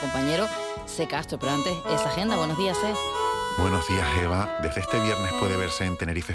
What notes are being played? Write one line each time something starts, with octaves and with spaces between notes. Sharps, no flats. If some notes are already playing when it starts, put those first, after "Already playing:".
Already playing: E4
G#4
F#4
D4 C#5
A3 B4
B3 C#5
B4
G#4 B4
C#5
A4 B4
G#4
F#4
E4
D5
E4 C#5
B3